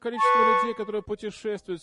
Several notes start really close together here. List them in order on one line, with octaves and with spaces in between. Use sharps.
A5 C#6 B4